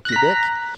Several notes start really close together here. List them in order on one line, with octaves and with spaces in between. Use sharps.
F#6 A#6 B6 A#5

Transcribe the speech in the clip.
Québec.